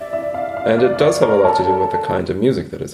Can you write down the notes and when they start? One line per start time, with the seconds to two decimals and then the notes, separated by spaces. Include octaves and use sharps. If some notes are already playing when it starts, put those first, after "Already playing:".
Already playing: D5 E5
0.13 E5
0.34 F5
0.57 F5
0.78 D5
0.96 D5
1.00 C#5
1.22 A#4
1.45 A4